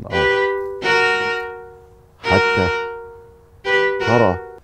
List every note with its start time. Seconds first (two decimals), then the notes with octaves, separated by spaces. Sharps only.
0.11 G4 B4
0.82 F#4 A#4
2.24 F#4 A#4
3.65 G4 B4
4.00 F#4 A#4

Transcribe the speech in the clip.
آخر. حتى ترى